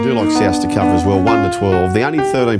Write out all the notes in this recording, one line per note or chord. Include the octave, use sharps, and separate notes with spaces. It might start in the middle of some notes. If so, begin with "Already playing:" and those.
Already playing: A#3
D#4
B3
D4
B3 D4
D4
C#4
F4
F#4
G4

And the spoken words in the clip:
do like South to cover as well, 1 to 12. The only 13